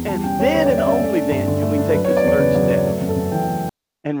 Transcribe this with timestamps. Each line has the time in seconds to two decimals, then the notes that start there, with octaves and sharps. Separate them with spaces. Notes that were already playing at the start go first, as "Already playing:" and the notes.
Already playing: E2
0.08 G3 A5
0.24 C#4 G5
0.39 E2 C#5
0.54 D3 C#5
0.66 D5
0.70 G3
0.78 E5
0.85 C#4 D5
1.01 A3
1.16 D4
1.31 G2
1.47 D3
1.62 A3
1.78 D4
1.93 F#3 B4
2.05 C#5
2.09 B3
2.17 D5
2.24 E2 C#5
2.39 C#3 B4
2.55 F#3 D5
2.70 B3 C#5
2.86 A3
3.01 F#2
3.09 A4
3.16 F#2
3.32 E3 G5
3.47 A3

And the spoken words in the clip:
And then and only then can we take this third step and